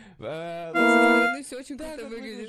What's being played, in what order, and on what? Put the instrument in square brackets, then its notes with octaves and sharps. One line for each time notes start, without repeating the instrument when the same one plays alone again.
[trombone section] A#3 B3 E4 [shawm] F5